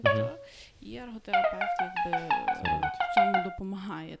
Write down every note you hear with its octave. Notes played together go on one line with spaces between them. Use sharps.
C#5
F5
D#5
F5
F#5
G#5
F#5
G#5
F#5
G#5
F#5
F5
F5
F5